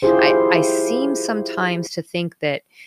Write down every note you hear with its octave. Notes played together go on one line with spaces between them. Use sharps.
E4 F4 G4 G#4 C5